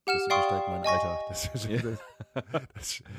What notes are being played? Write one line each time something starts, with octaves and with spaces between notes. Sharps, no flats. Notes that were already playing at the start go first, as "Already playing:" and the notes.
G4 F#5 F6 E7
D5 F5 G5 C6 C#6 D#6
D#5 G#5 C#6 A#6